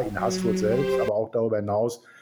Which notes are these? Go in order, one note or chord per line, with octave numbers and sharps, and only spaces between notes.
F#3
G4 C5